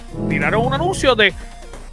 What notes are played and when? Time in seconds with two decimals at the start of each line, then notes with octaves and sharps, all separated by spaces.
0.12 A#2 D#3 E3 F#3 G#3
0.49 C#2 G#2 C#3 E3 C#4
0.85 A#1